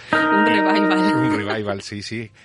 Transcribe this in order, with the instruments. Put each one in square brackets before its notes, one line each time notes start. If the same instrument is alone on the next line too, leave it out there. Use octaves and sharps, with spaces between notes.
[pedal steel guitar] D#4 A#4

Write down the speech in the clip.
Un revival. Un revival, sí, sí.